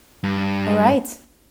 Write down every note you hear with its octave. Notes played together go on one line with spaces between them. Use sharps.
G2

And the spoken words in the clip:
Alright,